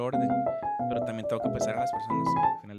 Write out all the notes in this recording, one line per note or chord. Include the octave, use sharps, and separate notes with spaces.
C3 G#3 B3 F5
F5
E5
G#5
B2 B3 F5
D5
E5
D5
F5
B2 G#3 B3 E5
E5
F5
A5
C3 E3 A3 B5
B5
G#5
A5